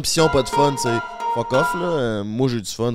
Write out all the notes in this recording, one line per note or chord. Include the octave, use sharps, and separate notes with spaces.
F5 B5
A#4
F5 B5
A#4
F5 B5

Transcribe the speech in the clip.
Puis si on pas de fun, c'est fuck off là. Euh, moi j'ai du fun.